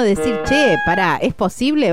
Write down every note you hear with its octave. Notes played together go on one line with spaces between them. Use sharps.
D#3
G#5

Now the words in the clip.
Decir, che, para, ¿es posible?